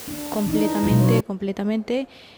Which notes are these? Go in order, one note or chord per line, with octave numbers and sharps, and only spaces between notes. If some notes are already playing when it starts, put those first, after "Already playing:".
D4
E3 D4 D#4
B2 F#3 F4
F#3 D4 C#5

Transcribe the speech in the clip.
completamente, completamente.